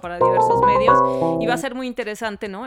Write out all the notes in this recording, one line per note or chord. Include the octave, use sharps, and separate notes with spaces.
B2 A#4 C5
A4
C2 A#4
B4
C5
C3 B4 C#5
E3